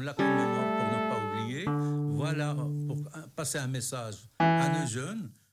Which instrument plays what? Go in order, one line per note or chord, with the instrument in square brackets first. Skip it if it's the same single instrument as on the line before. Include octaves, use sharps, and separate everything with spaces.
[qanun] G3 [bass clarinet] C#4 [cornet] A4
[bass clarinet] A3
[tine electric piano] D3
[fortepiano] E3